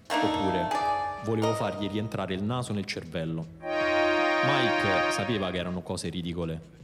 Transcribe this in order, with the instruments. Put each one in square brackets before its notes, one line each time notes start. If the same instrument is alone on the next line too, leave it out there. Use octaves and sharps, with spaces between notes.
[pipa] A3 A#3 D4 D#4
G#4 D5
A#4 D#5
[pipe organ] D#4 F4 C#5 D#5 G5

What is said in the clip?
oppure volevo fargli rientrare il naso nel cervello. Mike sapeva che erano cose ridicole,